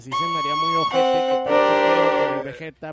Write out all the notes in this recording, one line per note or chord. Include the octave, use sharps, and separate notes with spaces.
C#6
C4 F#5
D4 G4 A#4 C5 D5